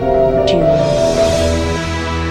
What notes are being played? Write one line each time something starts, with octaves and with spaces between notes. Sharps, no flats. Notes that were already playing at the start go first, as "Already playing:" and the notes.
Already playing: C3 E5 F5
E5
E5
D5
F2 E5
D5
E2 E5
E5
E2 D5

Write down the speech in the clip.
Dune.